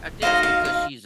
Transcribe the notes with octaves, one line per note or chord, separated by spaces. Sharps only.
D#4 F#4 C5 D#5 F5
F5
F5